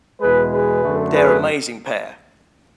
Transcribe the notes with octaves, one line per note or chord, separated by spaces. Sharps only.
E2 B2 G#3 G#4 B4
G#4 B4
F#2 D3 A3
G#4 B4